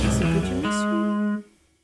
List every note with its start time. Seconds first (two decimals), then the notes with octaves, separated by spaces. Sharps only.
0.03 B1 G#2
0.23 E2 E3
0.43 F#2
0.65 G#3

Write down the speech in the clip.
est-ce que tu me suis